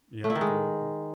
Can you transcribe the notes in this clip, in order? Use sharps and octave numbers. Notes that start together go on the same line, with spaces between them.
A3
E4
D#3
G#3